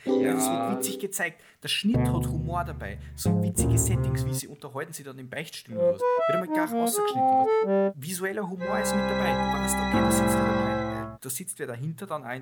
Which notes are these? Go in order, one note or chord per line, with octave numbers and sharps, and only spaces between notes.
C4 D4 G4 G#4 B4
D2 B2
G#2 F3
A1 D2 A#2
C3
F3
B4
E5
D#4
A#3
G#4
C4
A4
G3
C2 G3 C5 G#5 B6
A2 C5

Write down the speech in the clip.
Ja. Nein, es wird witzig gezeigt. Der Schnitt hat Humor dabei. So witzige Settings, wie sie unterhalten sie dann im Beichtstuhl oder was. Wird einmal gar ausgeschnitten und was visueller Humor ist mit dabei. Du weißt, okay, da sitzt wer dabei, äh, da sitzt wer dahinter dann auch in